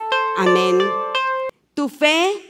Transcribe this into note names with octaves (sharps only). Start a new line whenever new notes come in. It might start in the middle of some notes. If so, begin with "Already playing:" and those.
Already playing: A4
C5
D5
D5
C5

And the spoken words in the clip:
amén. Tu fe